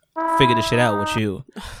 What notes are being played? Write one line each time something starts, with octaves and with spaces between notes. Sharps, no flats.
E4
D#4